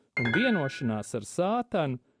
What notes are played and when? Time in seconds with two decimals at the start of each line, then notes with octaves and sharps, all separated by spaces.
0.17 C7
0.25 G#6
0.34 F#6